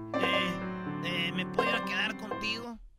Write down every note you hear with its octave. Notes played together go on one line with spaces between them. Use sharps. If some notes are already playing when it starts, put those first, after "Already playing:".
Already playing: A2
C4 D5
C5
F#3 D5
F#3
D3
F#3
F#3
C4 C5
D5
C5
G3
C4
A2 C5